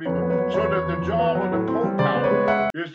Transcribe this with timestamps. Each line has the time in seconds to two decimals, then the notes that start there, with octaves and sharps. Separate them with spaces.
0.05 F2 B4 C#5
0.22 B3
0.30 B4 C#5
0.39 F#3
0.54 E2 B4 C#5
0.71 E2
0.87 F3
1.02 E2
1.19 B3
1.35 F#3
1.52 A2
1.68 C4
1.83 G3
1.99 C#3 C5 D5
2.15 B3
2.24 B4 C#5
2.31 G#3
2.48 E5 F#5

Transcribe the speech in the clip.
be good." so the, the job of the co-pilot is